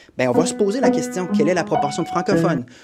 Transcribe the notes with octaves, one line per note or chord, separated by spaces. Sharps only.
B3
B3
G#3
F#5
E3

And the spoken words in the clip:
ben on va se poser la question quelle est la proportion de francophones?